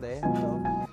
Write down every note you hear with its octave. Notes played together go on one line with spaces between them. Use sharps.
C#2 B2 F#3 G#5
G#5